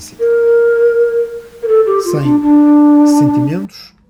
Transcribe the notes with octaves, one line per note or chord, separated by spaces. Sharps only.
A#4
A#4
A4
G4
F4
D4
D4